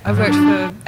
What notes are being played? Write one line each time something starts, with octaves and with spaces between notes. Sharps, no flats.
G#2
F#3
D4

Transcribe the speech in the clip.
I've worked for